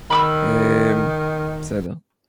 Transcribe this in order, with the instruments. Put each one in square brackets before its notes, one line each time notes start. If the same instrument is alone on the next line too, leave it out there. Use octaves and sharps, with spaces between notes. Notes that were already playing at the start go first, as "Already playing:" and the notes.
[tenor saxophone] D#3 [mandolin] B5 D6 E6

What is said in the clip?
אה, בסדר.